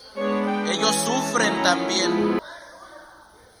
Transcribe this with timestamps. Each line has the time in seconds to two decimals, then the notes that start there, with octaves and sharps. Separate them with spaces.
0.17 G#3 B3 D4 C#5
0.47 G5
0.77 E3 G#3 C#4 G#5
1.08 A5
1.38 D#3 F#3 A3 C#4 E4 A#5
1.98 F3 G#3 B3 E4